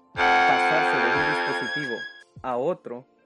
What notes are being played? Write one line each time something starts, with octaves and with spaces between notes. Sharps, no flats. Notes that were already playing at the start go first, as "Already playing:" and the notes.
F2 F#5
G#6